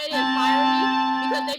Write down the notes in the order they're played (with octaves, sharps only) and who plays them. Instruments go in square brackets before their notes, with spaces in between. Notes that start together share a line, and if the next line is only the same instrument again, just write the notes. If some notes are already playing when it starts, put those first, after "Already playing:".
[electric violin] C4 A5